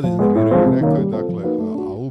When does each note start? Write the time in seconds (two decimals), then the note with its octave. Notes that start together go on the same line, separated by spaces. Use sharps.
0.04 F3
0.19 G#3 B3
0.35 A2
0.50 F3 G#3 C4 F4
0.66 C3
0.81 D#3 F#3 A#3 C#4
0.97 G3
1.13 C4 F4 A4
1.28 F3
1.43 A#3 D#4 F#4 B4
1.58 A3
1.74 D4 F#4